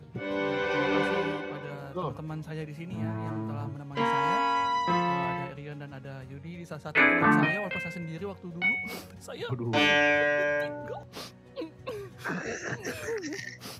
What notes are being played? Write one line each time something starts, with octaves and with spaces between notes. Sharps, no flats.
G3 D4 G4 B4 C5 F#5
A2
A#3 C#4 B5
F3 A4
C4 D4 E4 G#4 A4 B4
D3 F3 A3
D#5 G5
C5
F#5
D3